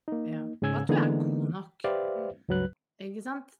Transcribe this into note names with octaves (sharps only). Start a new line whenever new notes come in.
A#3 D#4
G#2 C#3 C#4 G#5 E6 G#6
D3 E3 G#3 A#3 B3 D#4
G4 B4 C5 D5 E5 F5
C#2 G2 F#3 B4 F#6